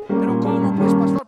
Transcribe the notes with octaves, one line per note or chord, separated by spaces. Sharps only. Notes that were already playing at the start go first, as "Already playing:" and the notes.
Already playing: G#4
G3 A#3 C#4
A#2
G3 A#3 C#4
G2
D#3 G3 A#3 C#4